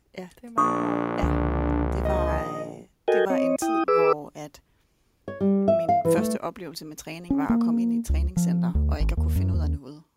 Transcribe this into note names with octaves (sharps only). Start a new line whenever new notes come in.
A#1 D4 C#6 D#6
C#2 D3
D#5
F#4 A4 A#4 D#5 G5 G#5
C4 C#5 D#5
E4 G5 D#6
G#4 B4 D6 E6
C#5
G3
E5
F5
E3
A3
C#4
A#3
C#2
F3
D2
G#1
D#2
F#2
D#2